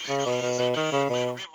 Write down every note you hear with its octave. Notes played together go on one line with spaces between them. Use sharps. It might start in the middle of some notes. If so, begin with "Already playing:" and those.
C#3
B2
B2
B2
D#3
C#3
B2